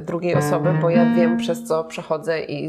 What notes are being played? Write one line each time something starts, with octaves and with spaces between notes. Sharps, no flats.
D3
D#3
A#3